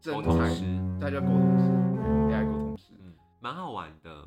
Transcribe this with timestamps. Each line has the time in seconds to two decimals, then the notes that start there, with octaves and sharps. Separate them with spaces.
0.24 E2
0.61 F#2
1.19 C3 F#3
1.97 D2 A3